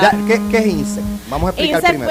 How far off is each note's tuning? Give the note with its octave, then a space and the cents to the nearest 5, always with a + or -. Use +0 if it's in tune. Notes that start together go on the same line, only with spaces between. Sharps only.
G#3 -15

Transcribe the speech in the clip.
Ya, ¿qué, qué es INSEC? Vamos a explicar INSEP primero.